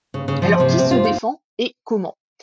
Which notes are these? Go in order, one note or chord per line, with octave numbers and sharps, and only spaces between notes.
C#3
C#3
F3
C3
C4
F4
D#4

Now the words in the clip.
Alors, qui se défend et comment?